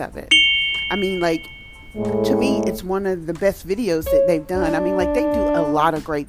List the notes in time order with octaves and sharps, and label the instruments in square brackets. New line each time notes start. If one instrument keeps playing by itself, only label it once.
[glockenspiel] C#7 F7 G7
[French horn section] A2 G#3
[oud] C#5
[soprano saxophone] D4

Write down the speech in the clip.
of it. I mean, like to me, it's one of the best videos that they've done. I mean, like they do a lot of great